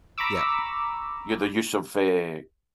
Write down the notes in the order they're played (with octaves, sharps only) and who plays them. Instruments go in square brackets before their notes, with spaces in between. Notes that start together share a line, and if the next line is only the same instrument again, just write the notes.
[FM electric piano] A#5 B5 C#6 D6 E6